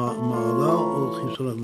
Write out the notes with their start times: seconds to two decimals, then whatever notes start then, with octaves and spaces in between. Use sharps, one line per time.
0.07 A3
0.33 F4 C#5
0.68 E3 C#5 A#5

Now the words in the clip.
מעלה או חיסרון?